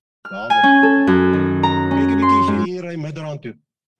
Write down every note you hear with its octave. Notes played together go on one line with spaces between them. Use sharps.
F6
G#5
C#4
A4
F#2
D#3
A#5
C#4
C6
G#2